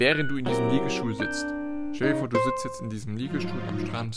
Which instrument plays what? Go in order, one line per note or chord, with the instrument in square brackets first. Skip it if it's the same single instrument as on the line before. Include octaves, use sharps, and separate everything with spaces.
[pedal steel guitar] F#6
[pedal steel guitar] F#3 E4 G4 [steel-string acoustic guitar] C4 A#4
[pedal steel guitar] D4 G6
[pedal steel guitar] C#3 [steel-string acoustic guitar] D#4
[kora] C5
[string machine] G#2 F3 F#3 D#4 F4